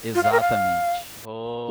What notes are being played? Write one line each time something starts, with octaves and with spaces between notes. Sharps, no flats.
F4
F5
A#4
F5